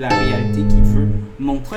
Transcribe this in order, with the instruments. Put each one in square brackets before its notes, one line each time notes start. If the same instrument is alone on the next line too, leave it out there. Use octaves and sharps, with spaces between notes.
[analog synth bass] G#2 [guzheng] A4